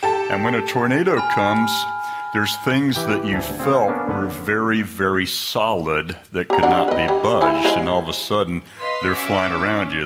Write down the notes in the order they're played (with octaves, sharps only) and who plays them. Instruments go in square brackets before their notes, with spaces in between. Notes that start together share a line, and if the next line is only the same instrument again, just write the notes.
[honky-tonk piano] G4 A4 A5 [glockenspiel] E7
[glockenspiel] G#5 B5 F6
[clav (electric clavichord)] E3 G4 G5
D2 A4 G#5
C4 G#4 F5
A#3 B3 C#4 D4
D3 B3 B4
[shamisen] G4 A#5
D4 F#4 D5
B4 D#5
G3
C#3 E4 G#5
G#3 C5 F5
[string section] B4 D#5 F5 C6 B6
C#4 F#4 E5 D6
C#4